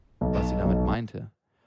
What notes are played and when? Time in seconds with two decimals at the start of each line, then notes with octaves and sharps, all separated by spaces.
0.21 B1
0.65 B1